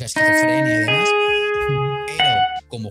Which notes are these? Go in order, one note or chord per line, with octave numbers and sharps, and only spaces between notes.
D#4
G#4
F#5